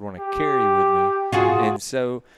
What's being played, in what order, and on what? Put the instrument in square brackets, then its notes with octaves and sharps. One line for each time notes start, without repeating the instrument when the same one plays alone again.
[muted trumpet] G4
[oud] F4 F#4 G#4